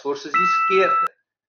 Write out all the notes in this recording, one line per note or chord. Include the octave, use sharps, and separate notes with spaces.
E6 B6 E7
E6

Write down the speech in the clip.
forças de esquerda,